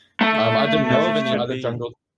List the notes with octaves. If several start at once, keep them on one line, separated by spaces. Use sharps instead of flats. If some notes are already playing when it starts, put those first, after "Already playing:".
A3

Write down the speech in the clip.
Um, I didn't As know it of any other be. jungle.